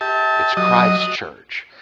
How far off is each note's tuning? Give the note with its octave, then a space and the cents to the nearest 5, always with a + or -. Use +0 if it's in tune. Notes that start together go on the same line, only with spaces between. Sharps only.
G4 +0 E5 -45 A5 +0
F#3 +0 D#5 +0